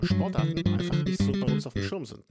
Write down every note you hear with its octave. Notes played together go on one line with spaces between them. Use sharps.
F3
G2 F#3
D3 E3
E3
G2 F3
F3
D3 F3
F#3
G2 G3
G3
D3 G#3
G2